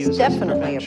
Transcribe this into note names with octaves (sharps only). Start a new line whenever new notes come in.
F2 A4
C3 F3 G#3
F#2 D5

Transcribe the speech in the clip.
used definitely as a